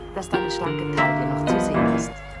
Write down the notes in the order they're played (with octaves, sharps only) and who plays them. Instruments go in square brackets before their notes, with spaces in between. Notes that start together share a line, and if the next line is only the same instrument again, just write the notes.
[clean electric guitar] F4 G4 A#4
D3 A#4
[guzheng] A#3 E5
[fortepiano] F3 B3 [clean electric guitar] G3 D#5
[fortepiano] F#2 A#2 E3